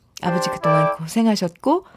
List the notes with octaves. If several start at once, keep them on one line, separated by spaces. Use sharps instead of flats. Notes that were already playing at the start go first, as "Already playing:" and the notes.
D4 G4 C5
E4 A4 D5 G5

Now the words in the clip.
아버지 그동안 고생하셨고,